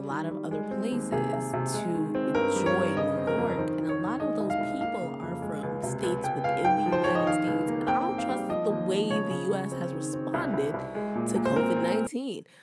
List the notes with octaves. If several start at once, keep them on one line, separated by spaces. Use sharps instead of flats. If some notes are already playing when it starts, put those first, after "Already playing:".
Already playing: G3
D#3
G3
G#3
C4
D#2
C3 G#4
C3
C3
G#3
D#3
C4
G2 A#4
G3
C#5
G2
C#3 D#5
C4
A#4
F2
D#3 C5
D#3
C#5
D#3
G#3 D#5
C2
F5
C2
A#3 F5
C#3
F2
G#3
C#2
C3
C#2
C#2 G5
C#2 F5
G#2 G5
F3
C5
G#2 C#5
D#5
D#3 F5
C#2
A#3
C4 G5
G#2
F5
G3
F3 D#5
D#2
F3
C#3 C#5
C#3
C#3
C4
D#3
C4
C2
C2
C2
G#3
A#2
A#2
C5
C4 A#4
C4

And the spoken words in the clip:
lot of other places to enjoy New York. And a lot of those people are from states within the United States. And I don't trust the way the US has responded to COVID 19.